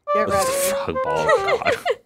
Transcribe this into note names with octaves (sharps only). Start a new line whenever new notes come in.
D5
D5
C5
C#5
C5
B4
A#4
A4
G4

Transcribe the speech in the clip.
Get ready. Frog ball. oh, God.